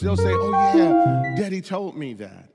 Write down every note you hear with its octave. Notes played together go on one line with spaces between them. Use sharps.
F#2
A#4
C#6
G5
E4
F5
C3
B6